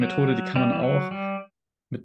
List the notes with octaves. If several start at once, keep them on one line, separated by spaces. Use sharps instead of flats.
F#3
G3
E3
F#3
G3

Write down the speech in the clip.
Methode, die kann man auch mit